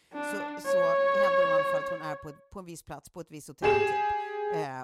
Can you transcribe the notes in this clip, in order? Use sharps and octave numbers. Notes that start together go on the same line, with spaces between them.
D4
C#5
G4 G#4 E7